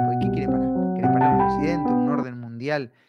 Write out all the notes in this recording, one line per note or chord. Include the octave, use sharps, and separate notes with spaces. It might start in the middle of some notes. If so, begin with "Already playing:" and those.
Already playing: B2 F#5
C2
C4
F#3
C3 F#5
F#5 A5
C2
G5 B5
D4
B3